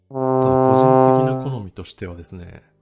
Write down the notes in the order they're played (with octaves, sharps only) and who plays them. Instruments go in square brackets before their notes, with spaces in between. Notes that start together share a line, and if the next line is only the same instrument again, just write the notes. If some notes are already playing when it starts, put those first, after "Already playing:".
[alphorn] C3